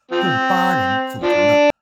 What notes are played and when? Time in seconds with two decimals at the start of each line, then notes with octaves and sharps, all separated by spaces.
0.11 F3 C4
1.22 F3 D4